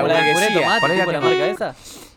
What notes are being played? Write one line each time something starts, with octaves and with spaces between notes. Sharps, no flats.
G#5
A#5
F#4